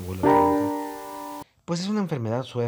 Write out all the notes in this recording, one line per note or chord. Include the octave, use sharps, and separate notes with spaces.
D4 G4 A#4 G5 A#5 B5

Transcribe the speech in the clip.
Vuelvo a preguntar. Pues es una enfermedad,